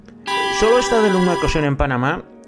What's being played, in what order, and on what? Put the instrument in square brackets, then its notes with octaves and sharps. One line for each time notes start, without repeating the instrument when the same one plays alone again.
[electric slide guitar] G4 [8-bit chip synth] B5 G#6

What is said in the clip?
Solo he estado en una ocasión en Panamá